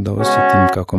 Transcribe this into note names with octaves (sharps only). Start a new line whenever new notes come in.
C#3 G#3 B3 C#4 F#4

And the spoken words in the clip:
da osjetim kako